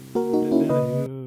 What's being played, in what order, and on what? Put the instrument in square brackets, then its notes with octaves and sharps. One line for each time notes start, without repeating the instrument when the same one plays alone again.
[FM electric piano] A#3 F#4 A#4
D#4 F#4
A#3
C#4 E4
C#3 B4 D#5